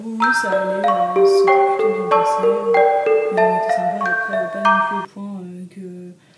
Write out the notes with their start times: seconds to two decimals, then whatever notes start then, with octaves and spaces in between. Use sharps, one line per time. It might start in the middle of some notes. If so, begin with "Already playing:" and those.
0.20 A#5 E6 G6
0.52 D5
0.84 F5 C#6
1.16 G4
1.47 C#5 G5 C#6
1.79 A4
2.11 D5 A5 C#6 E6
2.43 A#4
2.74 D5 G5
3.06 A4
3.37 E5 A5
3.69 F5
4.01 C#6 G6
4.33 E5
4.65 A#5 D6 G6